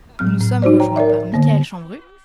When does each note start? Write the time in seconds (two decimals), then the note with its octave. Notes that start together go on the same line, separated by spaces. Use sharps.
0.19 A2 F#3 C4 F6
0.40 A2
0.62 D#4 F#4 C5 D5
0.80 C#5 G5 A#5
0.96 A#4 C#5 D5 E5
1.32 D3 A#3 B3